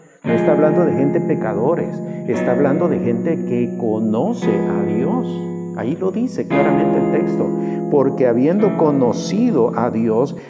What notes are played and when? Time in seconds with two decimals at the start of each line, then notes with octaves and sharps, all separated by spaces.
0.24 D2 C3 F3 G#3
2.33 B1 A#2 F#3 B3 D#4
4.42 G#2 F3 G#3 B3
6.50 E3 G#3 C#4 F4
8.59 F2 C#3 E3 A3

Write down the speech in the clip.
no está hablando de gente pecadores, está hablando de gente que conoce a Dios. Ahí lo dice claramente el texto, porque habiendo conocido a Dios,